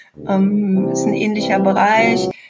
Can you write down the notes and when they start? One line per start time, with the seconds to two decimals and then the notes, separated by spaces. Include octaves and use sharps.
0.15 D2 C3 D#3
0.74 C3 E3 G3 C4 E4
1.35 C2 C3 E3 G3
1.94 C#2 B2 F#3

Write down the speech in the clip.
ähm, ist ein ähnlicher Bereich,